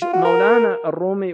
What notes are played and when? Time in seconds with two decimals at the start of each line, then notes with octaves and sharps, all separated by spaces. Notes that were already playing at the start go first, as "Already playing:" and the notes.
0.02 F4
0.13 F#4
0.25 A#4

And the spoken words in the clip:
Maulana al-Rumi